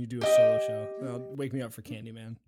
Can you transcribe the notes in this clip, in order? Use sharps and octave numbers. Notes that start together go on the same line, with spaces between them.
G4 D#5